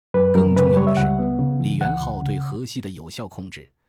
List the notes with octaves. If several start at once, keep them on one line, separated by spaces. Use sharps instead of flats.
F#2 B4
F#2 A#4
C#3 B4
B4
G3 C#5
E5
C#2 F#5
B3
C#3
E3
C#2 F#5
C#2
C#3